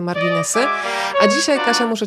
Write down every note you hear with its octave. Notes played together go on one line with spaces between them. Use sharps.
D5 D#5
G#3 F#4 E5 G#5 D6
G3 A#3
C#5
D4 F4 F#4 B4 D5 A#5